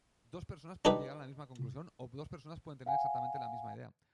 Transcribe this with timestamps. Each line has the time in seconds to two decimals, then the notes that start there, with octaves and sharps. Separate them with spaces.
0.85 D4 D#4 G4 B4
2.86 F5 F#5 G#5